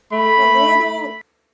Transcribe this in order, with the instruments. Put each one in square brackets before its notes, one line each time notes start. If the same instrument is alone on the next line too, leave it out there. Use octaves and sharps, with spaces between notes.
[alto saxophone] A3 [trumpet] B5